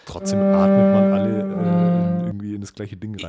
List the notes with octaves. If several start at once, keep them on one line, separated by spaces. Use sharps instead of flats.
G3
F3